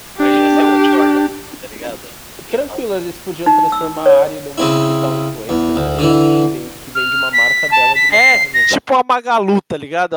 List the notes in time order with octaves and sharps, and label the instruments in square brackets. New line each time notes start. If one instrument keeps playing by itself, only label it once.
[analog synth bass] D4 [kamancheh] G4
[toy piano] D#4
E6
C#5
[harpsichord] C#3 C4 E4
E2
D2
D3 E3
[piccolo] F6
B6
A5
B6
C7
A#6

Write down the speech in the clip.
Imagina se é Mano. um Jordan, tá ligado? Tranquilo, eles podiam transformar a Ari numa digital influencer, tá ligado? Que, vem, que vende uma marca dela de É, maquiagem. tipo a Magalu, tá ligado?